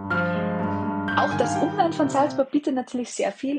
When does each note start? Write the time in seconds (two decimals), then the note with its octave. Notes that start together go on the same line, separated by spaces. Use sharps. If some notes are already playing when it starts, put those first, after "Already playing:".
Already playing: G2
0.10 F3 F6
0.34 G#3
0.60 G2
0.83 G2
1.08 G#2 G6
1.19 C6
1.31 D#3 G#5
1.44 F5
1.55 G3 G5
1.80 A#2
2.03 C3